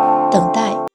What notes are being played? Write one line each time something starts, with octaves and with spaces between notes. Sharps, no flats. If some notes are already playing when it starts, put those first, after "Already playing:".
Already playing: D3 F3 A3 C4